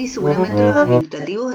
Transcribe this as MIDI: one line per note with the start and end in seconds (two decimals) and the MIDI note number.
0.21 0.31 50
0.34 0.43 54
0.47 0.70 44
0.73 0.82 62
0.85 0.97 47